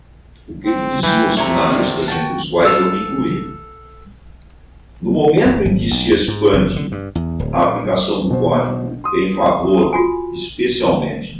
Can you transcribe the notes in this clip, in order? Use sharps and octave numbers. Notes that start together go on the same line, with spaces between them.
C4
E3 B4 G5
C3 A3 E4 A#5
D3 D#3
F#4 G5 A5
A4 F5 A5
F2
G#1
B1
E2
G#2
F#1
D3
G2
E2
D1
A#2
B2 C5
C6 D#6
F4 F#4 G#5